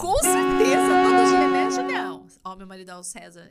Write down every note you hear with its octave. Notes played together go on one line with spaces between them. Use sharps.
C#4 F#4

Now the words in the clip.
Com certeza, todo dia, né, Julião? Ó, meu marido é o César.